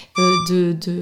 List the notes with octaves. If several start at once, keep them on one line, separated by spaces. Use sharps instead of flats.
D6